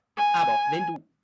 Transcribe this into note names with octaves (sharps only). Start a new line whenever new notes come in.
G#5